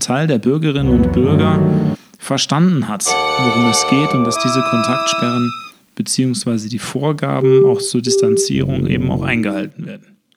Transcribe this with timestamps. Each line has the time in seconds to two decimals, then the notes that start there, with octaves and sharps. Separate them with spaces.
0.81 C2 F2 E3 F#3 B3
1.24 G2 D3 D#3 F#3 G3 A3
3.06 D#2 A4 F#5 D6 C#7
4.35 E4 D#6 E6
7.42 G4
8.06 G4
8.53 F#1
9.35 D#4